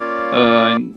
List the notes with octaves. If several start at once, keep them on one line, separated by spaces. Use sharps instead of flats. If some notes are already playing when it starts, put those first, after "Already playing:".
Already playing: A#3 C#4 F4 C#5 D5 F5
D5